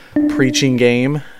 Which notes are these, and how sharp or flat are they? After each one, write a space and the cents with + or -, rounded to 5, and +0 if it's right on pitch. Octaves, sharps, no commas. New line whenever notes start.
D4 +5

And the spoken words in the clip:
preaching game,